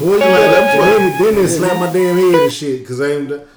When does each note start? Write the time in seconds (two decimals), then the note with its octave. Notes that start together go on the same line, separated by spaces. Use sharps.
0.21 C#5 G#5
1.63 A#5
1.98 B5
2.34 B4 B5